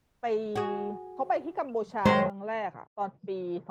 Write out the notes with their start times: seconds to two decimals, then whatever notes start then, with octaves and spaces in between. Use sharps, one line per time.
0.56 F#4 G#4
2.05 F#2 D#3 F#3 G#3 C5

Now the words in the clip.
ไปเขาไปที่กัมพูชาครั้งแรกอะตอนปี